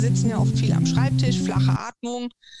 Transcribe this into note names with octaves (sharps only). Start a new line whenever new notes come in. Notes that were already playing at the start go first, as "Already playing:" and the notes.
Already playing: C3
F#3
A3
C3
C3
E3
C4
C3
C3
F#3
C#4
C3